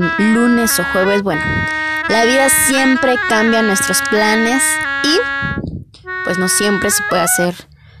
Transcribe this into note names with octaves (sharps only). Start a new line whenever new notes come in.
E4
D#4
E4
C#4
B4
D#4
E4
D#4
C#4
D#4
E4
G#4
F#4
E4
D#4
C#4
D#4
D#4
C#4
F#4
G#4
E5
F#5